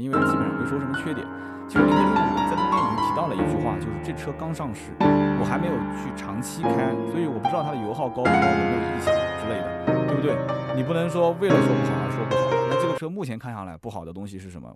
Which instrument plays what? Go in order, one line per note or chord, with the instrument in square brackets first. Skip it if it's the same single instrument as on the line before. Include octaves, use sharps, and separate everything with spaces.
[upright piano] F#2 D#3 G#3 C4 E6
F6
E6
F#6
D2 D3 G3 C4 F6
A#5
B5
A5
A#5
B5
C#6
C6
B5
D#2 D3 F3
D2 D3 G3 A5
A2 F3 A#3 C#4 G#5
G5
F2 C#3 F3 G#3 F5
F#5
F5
D#5
C3 D#3 F#3 D#5
D5
C#5
D5
D5
C3 D#3 G#3 C#4 C#5
C5
A#4
C5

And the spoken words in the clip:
因为基本上没说什么缺点。其实领克零五在中间已经提到了一句话，就是这车刚上市，我还没有去长期开，所以我不知道它的油耗高不高，有没有异响之类的，对不对？你不能说为了说不好而说不好嘛。那这个车目前看下来不好的东西是什么？